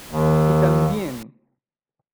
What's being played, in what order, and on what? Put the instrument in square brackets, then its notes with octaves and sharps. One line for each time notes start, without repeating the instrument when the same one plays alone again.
[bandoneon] D#2